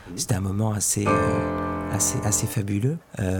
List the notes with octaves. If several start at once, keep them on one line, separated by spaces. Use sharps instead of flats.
F1 D4 A4 C5 D6 D#7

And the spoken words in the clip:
C'était un moment assez, euh, assez, assez fabuleux.